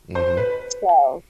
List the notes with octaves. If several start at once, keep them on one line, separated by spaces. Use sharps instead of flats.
C5
B4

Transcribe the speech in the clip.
Mhm. So